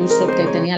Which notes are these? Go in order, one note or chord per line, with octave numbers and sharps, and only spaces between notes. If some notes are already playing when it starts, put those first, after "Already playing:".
Already playing: C#3 F3 G#3 C4 D#4
A#4
C5
C#5